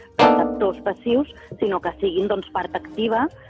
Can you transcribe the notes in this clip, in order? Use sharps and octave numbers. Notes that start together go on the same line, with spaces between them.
A#3 B3 D4 D#4 A4